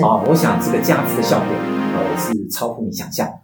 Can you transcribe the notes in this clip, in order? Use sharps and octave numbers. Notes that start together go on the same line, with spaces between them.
D3 F3 A#3 D#4
F3 C4 F4
A#2 G3 A#3 F4
G3 C4 D#4
D#3 G#3 C4 F4
D3 F3 C4 D#4